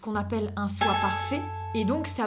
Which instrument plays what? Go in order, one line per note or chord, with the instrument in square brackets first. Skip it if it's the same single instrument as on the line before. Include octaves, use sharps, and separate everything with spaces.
[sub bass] F#2
[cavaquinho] A4 G#5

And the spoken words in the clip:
qu'on appelle un soi parfait, et donc ça